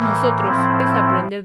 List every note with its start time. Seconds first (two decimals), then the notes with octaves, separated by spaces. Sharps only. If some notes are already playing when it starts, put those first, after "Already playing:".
Already playing: A2 E3 A#3
0.44 A2 F3 C4 E4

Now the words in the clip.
nosotros. Es aprender